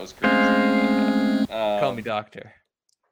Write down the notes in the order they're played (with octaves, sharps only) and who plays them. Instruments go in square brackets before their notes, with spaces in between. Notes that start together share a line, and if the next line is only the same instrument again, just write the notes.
[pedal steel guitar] G#3 C5 F5 [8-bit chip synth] A3 C4 C#4